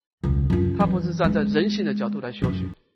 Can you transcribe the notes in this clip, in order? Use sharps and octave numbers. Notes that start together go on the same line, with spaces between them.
E1 C#2
F#2 F4
E3 F#3
G#3 B3
F#2 D#4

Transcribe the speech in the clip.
它不是站在人性的角度来修学